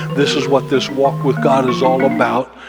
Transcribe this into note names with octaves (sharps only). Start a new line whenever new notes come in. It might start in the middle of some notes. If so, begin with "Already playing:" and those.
Already playing: D#3
F3 B4
A#4
B3
F#4
D3 G#4
D3
G#3
D4
D#3
D#3
A#3
D4
F3 F4
F3 D#4
A#3 D4
D#4
D4
F4